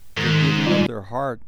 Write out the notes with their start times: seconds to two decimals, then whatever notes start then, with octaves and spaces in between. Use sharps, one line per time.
0.17 G#2 D#3
0.66 G3 F4